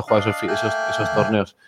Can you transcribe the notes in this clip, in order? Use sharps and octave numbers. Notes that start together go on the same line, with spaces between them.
D4 D#5 F5
A3 A#3 G5 G#5 E6 F#6